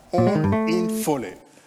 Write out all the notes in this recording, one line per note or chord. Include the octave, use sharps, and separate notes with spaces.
A#2
G#3
D#3
G2
A3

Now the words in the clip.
und in Volle.